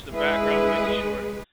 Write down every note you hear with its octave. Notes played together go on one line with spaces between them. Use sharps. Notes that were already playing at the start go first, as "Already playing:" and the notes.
G#3 E4 G#4 B4